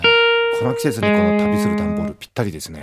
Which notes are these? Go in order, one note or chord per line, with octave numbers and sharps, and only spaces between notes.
A#4
G#3